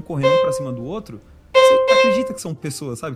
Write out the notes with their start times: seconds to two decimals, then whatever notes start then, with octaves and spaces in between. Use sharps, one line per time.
0.23 C5
1.55 C5
1.88 C5